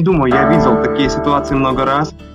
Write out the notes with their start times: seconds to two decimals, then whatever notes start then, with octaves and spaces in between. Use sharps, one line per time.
0.31 A2 D3 G3 A3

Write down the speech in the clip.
думаю, я видел такие ситуации много раз,